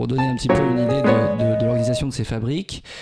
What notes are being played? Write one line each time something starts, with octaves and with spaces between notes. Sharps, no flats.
A5
A#2 F#3 F4 C#5
D5
G#4
G#3 B3 C#5
D#5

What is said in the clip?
redonner un petit peu une idée de, l'organisation de ces fabriques,